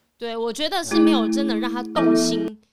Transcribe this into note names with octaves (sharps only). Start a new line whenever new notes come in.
A3 E4 G#4
F3 B3 E4 A4 E5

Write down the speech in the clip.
对，我觉得是没有真的让他动心。